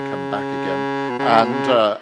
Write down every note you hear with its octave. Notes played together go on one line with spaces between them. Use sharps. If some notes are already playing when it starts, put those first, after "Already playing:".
Already playing: C#3
B2
C#3
D3
B2
C#3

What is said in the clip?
Come Back Again? And, uh,